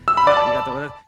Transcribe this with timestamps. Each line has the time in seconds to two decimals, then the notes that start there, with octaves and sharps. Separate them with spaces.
0.08 E6
0.17 B5
0.27 D5
0.37 A5